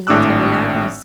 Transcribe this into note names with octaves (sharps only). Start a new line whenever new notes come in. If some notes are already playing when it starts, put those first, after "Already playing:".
G#1 A2 D4 D6 E6 F#6